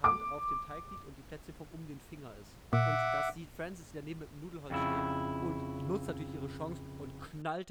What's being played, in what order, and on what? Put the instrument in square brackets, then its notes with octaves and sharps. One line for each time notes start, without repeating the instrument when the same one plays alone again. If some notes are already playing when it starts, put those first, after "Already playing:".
[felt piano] D6
[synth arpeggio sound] A#2 [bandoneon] E5 F#5 D6
[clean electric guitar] F2 C#3 E4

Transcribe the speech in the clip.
Hand auf dem Teig liegt und die Plätzchenform um den Finger ist. Und das sieht Francis, die daneben mit dem Nudelholz steht und nutzt natürlich ihre Chance und knallt